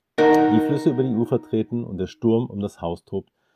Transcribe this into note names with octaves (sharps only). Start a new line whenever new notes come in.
D#4 A#4 F#5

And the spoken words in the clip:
die Flüsse über die Ufer treten und der Sturm um das Haus tobt,